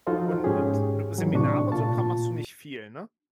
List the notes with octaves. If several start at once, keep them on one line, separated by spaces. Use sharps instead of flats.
F3 D#4 F4 F#4 A4 C5
G#2 C#4 G4 G#4
D#3 F#3
A2 C3 D4 C#6
A#2 F4 A5